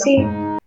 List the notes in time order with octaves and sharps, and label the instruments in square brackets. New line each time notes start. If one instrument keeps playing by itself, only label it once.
[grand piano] G#2 [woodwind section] C#3 G#3 D#4